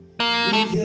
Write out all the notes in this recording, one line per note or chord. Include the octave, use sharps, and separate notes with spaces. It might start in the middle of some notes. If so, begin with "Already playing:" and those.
A#3
A3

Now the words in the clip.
indle